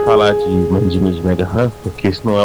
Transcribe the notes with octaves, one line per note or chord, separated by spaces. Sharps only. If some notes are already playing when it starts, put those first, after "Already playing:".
Already playing: G#4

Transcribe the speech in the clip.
falar de mandinga de Mega RAM, porque isso não é